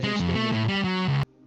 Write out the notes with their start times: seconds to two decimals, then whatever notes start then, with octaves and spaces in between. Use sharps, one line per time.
0.04 G#3
0.20 F2
0.34 A3
0.53 A2
0.68 G3
0.84 F#3
1.08 C#2